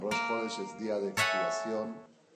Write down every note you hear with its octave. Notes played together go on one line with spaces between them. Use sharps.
A#3
A4 C#5 E5 F#5 G#5